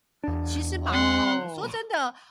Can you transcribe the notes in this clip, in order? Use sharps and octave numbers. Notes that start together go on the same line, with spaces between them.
E2 D4
C4 F#5 C6